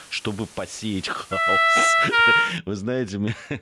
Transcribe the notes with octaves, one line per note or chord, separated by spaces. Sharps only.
E5
A#4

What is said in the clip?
Чтобы посеять хаос. Вы знаете,